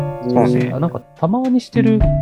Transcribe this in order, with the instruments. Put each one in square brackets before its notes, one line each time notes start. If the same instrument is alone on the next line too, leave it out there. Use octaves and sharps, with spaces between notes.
[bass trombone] B2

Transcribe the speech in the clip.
そうねあなんかたまにしてるっ